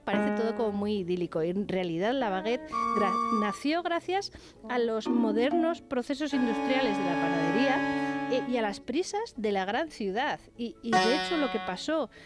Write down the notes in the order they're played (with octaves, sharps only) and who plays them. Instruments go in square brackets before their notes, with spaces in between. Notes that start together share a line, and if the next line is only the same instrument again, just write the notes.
[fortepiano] G#3
[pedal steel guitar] D#4
[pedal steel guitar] A#3 [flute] C#6 [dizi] D6
[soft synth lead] A3
[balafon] C4 E4 F#4 [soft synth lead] D4
[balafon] B3 F5
[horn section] D3 G#5 [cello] C#4
[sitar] F#3 F#4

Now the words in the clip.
Parece todo como muy idílico. En realidad la baguette nació gracias a los modernos procesos industriales de la panadería eh, y a las prisas de la gran ciudad. Y, y de hecho lo que pasó